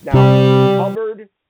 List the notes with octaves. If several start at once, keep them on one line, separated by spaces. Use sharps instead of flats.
C3 G3